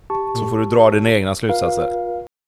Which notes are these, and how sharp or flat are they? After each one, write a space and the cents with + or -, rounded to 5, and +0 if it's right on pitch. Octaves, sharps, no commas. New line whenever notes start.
G4 +0 A5 +0 C#6 +0
F4 +35 A#4 +40 F5 +0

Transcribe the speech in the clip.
Så Mm. får du dra dina egna slutsatser.